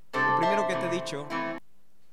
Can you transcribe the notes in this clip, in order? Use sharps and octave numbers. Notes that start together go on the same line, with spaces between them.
C3 G3 D4 A4 C5
C5 E5
C3 E3 A3
E3 A3 C4 E4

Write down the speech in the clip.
lo primero que te he dicho